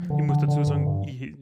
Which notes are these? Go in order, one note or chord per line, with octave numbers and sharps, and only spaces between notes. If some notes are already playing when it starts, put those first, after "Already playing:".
Already playing: F3
D3
D3
D3
G2
G2